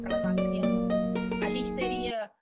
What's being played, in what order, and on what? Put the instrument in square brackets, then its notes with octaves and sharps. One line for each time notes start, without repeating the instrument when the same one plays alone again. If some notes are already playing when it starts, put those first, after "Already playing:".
Already playing: [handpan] A#3
[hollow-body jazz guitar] D#5
[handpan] F#3
[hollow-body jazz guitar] D5
[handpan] A#3 [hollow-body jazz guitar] D5
[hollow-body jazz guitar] D#5
[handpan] F#3
[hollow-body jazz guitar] A#4
A#4
[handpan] D#4 [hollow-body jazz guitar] G#4
[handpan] D#4 [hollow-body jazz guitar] F#4